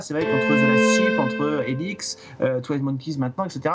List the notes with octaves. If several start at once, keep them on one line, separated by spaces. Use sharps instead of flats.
A3 C5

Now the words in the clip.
C'est vrai qu'entre The Last Ship, entre Helix, euh, 12 Monkeys maintenant, etc.